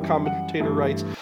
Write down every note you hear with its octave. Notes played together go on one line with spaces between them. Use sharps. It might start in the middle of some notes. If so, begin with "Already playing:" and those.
Already playing: F#2 E3 G3
F#5
G2 E3 A3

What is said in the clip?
commentator writes,